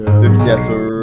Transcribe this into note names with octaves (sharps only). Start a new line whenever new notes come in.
G#2
F#3
B1
C7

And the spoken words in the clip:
euh, de miniature.